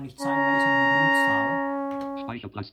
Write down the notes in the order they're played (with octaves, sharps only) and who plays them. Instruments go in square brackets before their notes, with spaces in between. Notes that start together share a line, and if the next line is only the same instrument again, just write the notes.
[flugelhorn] C#4 [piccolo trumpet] A#5